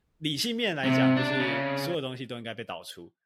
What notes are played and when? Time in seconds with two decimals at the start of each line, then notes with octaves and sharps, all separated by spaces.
0.84 C3
1.17 D4
1.40 C#3